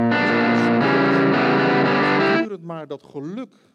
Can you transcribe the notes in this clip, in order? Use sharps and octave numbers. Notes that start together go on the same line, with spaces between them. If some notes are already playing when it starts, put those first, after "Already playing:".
Already playing: A#2
B3 D4
A#2 A#3
C#3 E3 G3 C#4
C#3 E3 G3 B3
B3
D3 G3 B3 C#4
B3 D4
E4 G4